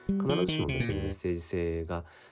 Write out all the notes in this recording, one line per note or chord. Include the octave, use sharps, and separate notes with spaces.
G3
F3
D#3
C3
A#2
G2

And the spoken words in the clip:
必ずしも別にメッセージ性が